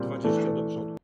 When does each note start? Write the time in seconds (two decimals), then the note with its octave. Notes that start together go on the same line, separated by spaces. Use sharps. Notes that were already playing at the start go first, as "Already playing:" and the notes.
Already playing: A#2 G3 C4
0.24 E3 A3 D4